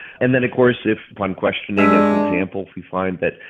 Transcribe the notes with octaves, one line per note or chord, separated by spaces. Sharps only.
G2 G#3 D4 E5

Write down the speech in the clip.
And then, of course, if upon questioning, as an example, if we find that